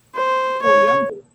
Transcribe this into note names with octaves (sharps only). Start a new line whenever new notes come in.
C5
C#5